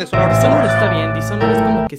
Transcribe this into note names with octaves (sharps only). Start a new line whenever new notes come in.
A1 C5 E5 A#6 D7
D6 F#6 A6
A3 E4 A#4 G5